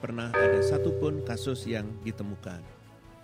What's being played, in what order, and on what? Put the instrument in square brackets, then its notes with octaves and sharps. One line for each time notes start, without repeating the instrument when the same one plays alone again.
[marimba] F#2 B2 G4 B4 D5 G#6